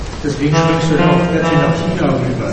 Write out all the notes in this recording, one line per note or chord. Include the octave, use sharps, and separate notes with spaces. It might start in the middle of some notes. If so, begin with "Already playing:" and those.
E3
F3
E3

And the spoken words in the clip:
Deswegen springst du ja auch plötzlich nach China rüber.